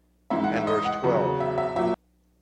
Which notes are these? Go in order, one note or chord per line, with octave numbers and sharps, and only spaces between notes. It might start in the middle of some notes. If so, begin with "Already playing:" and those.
G#2 E3 E5
F#5
E5
D#5
F#5
E2 C#3 F#3
E5
E5
A#2 F#3 E5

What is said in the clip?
and verse 12.